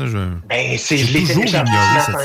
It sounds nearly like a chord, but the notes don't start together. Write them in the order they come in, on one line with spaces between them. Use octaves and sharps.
G#5 A#5 F6 E6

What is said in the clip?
hein. Je- Ben, J'ai l'ai toujours téléchargé ce ignoré cette matin.